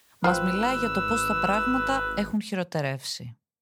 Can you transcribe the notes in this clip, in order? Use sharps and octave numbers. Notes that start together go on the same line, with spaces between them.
G#1 F4 B4 C5 G5 E6